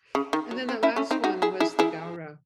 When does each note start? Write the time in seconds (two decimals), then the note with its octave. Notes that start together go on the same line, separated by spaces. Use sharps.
0.15 C#3
0.33 D#3
0.51 F#3
0.69 C4
0.83 C#4 E4
0.96 A3 C#4
1.11 C4 D#4
1.24 D#4 F#4
1.42 E4 G#4
1.60 E4 G#4
1.79 E4 G#4